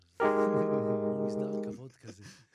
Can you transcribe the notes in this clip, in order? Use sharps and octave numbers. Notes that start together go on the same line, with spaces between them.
G#3 D#4 G4 A#4